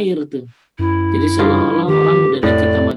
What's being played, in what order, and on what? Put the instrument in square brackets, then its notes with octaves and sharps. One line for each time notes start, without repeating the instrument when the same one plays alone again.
[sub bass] F#2 [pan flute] E4
[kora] G2 F4
[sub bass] D#3 [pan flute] G4
[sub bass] F2 [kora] A2 [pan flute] D5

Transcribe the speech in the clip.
air tuh. Jadi seolah-olah orang udah dekat sama